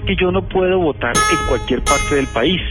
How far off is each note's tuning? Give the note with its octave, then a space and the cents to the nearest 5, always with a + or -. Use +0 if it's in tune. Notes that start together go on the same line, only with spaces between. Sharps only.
G#4 +45
G#4 +25